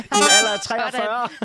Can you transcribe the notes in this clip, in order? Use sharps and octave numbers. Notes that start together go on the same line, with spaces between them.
G#4
D4
G5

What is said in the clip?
i en alder af 43.